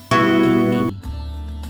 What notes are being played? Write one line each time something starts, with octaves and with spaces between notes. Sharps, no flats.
B2 G3 B3 E4 F#4 C#6